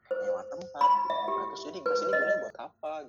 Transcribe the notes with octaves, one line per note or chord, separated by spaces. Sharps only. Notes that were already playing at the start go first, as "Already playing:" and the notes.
C5
B5
E5
G4
B4
D#5